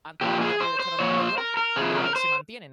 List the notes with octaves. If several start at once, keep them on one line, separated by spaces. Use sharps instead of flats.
A#2 F3 G4
G#4
C5
C5
A#2 F3 C#5
C5
A#4
A#4
C3 F3 G#4
A#4
C5